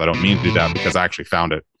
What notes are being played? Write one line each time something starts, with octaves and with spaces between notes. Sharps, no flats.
B2
B1
A2
E2 A4
G3 B3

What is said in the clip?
I don't mean to do that because I actually found it